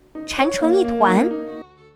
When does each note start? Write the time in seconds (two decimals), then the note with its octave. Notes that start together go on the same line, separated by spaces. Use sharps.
0.15 D#4
0.37 C#5
0.61 A#3
0.84 A#3
1.08 D#4
1.31 D#4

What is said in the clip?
缠成一团。